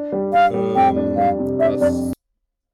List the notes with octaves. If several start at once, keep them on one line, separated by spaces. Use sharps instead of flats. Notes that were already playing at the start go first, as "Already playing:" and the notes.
Already playing: D4
G3
G3 F5
G3
F2 G5
D4
G3 F5
C3
D4 E5
F2 D5